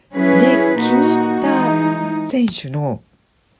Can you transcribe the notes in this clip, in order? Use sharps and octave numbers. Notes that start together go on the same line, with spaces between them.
F#3 C#4 E4 G#4 B4
A#2 A#3 D#4 F#4
E3 G#3 D#4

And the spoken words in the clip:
で気に入った選手の